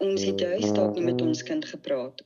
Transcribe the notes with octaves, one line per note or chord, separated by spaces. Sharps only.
G2
G#2
B2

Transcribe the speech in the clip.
ons het juis dalk nie met ons kind gepraat